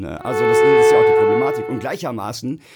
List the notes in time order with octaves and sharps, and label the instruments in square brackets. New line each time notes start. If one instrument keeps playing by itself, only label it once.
[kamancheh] F#4 A4